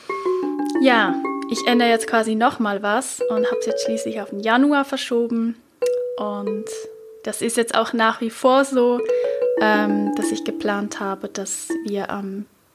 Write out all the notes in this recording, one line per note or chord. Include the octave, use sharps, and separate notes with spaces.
G4
F#4
D4
D4
E4
C#4
C#4
G4
G4
A4
B4
B4
A4
C#5
C#5
B4
A4
A4
B4
C#5
B4
E4
D4
D4
D4
E4
E4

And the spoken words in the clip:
ja, ich ändere jetzt quasi nochmal was und habe es jetzt schließlich auf den Januar verschoben. Und das ist jetzt auch nach wie vor so, ähm, dass ich geplant habe, dass wir am